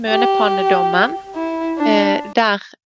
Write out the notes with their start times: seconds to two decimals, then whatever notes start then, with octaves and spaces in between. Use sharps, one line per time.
0.08 G4
1.35 E4
1.77 D4